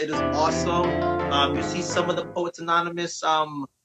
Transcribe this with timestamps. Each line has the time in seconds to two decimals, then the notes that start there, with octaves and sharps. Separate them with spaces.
0.13 E2 C3 E3 D4
0.48 E2 C3 E3
0.84 F2 D3 F3 E4
1.02 F4
1.19 F2 D3 F3 A4
1.54 G#1 G#2 F3
1.90 G#1 G#2 F3 B4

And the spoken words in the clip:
It is awesome. Um, you see some of the Poets Anonymous, um,